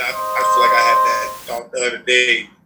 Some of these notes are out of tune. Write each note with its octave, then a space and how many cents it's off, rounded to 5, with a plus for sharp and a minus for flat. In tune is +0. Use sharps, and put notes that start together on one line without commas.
C5 +0 D#5 +0